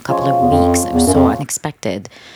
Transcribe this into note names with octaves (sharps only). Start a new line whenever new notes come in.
F3 G#3 C#4
E2
F2
E2
F#2
F2